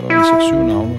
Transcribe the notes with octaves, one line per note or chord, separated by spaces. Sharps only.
E4